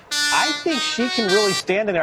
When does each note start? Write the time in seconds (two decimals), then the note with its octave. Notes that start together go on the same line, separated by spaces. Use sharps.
0.12 D4
0.70 D#4
1.00 F#4
1.29 G4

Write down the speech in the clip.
I think she can really stand in there.